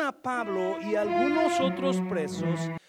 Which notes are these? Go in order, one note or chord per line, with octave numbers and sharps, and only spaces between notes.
E4
F4
F#3
E3